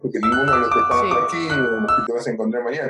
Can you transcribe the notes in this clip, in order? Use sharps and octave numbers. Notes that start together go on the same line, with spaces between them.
E6
F#6
E6
D6
D6
C#6
D6
F#6
E6